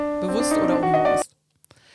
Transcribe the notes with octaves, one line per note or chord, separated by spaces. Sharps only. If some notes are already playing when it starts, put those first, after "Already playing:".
Already playing: D4
C4
D4
D#4
C4
D4
F#4
D#5
D5